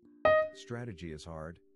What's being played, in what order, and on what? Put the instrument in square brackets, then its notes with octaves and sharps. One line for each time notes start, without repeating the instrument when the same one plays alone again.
[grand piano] D#5